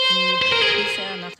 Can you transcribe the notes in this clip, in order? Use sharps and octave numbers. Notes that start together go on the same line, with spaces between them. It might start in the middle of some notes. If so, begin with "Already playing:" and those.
Already playing: C5
C5
A#4
G#4